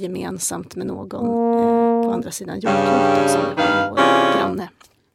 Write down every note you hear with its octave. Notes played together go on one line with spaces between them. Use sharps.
A#3
G2 C#3 G3
G2 D#3 B4 F5
C3 E3 C#4 D4 F4 G#4